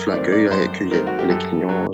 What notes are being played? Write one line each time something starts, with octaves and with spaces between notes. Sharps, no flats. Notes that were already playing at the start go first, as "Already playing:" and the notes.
Already playing: F#2 A#4
D#3 A3 C4 D5
D5
F#2 C5
D#3 A3 C4 A#4
F#4
G4
F#2 A4
F#3